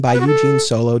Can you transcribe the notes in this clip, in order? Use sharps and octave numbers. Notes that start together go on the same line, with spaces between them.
G#5
B4
F#4
A4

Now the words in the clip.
by Eugene Solow,